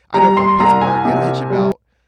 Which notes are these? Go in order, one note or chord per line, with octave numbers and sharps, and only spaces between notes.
G3 A#5
C6
C2 A#5
G#5
C3
G3